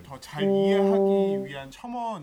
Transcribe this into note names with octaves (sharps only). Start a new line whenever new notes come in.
G3